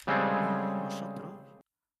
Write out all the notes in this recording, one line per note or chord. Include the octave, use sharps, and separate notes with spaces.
C#3 G3 G#3 C4 G#4 A4